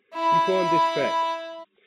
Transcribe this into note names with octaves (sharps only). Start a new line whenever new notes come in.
E4 B5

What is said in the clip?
you find this fact.